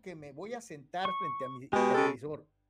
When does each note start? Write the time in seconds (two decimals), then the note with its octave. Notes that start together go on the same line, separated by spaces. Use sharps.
1.05 C#6
1.73 B2 G#3 G4
1.95 C#3 G#3 A4